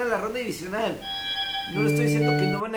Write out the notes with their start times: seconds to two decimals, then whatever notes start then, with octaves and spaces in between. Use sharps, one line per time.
1.03 G5 G#6
1.75 D3 D7
2.20 F#5 C#7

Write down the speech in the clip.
a la ronda divisional. No le estoy diciendo que no van